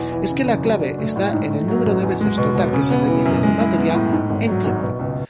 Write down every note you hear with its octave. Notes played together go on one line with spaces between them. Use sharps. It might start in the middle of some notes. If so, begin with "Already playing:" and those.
Already playing: B1 E2
E3
C#3
F#1
F#3
D4
A3
A2
G#2
A3
F#3
A1
E2
G#3
B2
E1
C#3
B3
E3
F#2
G#3
E4
B3
A2
G#2
G#1
F#3
G#1
B2
C#2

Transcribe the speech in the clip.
es que la clave está en el número de veces total que se repite en el material en tiempo.